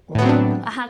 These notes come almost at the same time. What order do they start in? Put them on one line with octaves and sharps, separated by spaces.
A2 B3 F#3 C4 D4